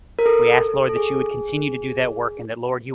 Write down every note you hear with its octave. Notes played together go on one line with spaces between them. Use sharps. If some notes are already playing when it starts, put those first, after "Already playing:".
A#4
A4
A4
G#4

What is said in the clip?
We ask, Lord, that you would continue to do that work and that, Lord, you